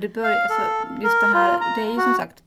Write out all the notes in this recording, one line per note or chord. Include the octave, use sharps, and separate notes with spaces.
F5
A4
A#4
F4
A#5
F#4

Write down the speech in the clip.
det börjar, alltså, just det här, det är ju som sagt